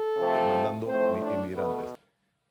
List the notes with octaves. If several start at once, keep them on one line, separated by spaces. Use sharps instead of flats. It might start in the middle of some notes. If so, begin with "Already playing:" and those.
Already playing: A4
C3 F3 A3
A2 F3 A3 C4 C5
D4 D5
B2 A3 B3 B4